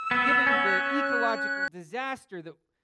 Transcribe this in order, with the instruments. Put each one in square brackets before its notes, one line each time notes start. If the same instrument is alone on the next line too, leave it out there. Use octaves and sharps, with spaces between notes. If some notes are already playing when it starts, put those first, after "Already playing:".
Already playing: [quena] E6
[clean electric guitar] B3
B3
[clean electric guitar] C#4 [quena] E6
[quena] F#6
E6
F#6